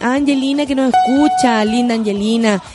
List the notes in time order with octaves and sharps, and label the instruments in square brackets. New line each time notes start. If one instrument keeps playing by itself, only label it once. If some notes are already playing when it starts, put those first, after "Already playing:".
[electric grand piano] F#5